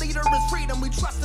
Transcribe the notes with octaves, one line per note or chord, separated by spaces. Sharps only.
A5